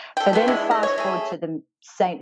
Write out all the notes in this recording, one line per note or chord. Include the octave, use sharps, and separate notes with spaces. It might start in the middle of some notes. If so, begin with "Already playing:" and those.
A4 G5
E3 A3 B3 F4
G#3 D4 E4
D#5
C#5
A3 G#4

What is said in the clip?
So then fast forward to the St.